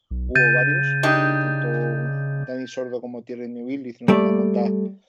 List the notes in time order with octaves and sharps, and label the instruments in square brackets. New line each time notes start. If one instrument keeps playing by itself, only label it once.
[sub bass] B1
[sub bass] C#3 [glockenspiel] G6 A6 D#7
[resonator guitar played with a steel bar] D4 D#4 G4
[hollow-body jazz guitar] G3 A3 D5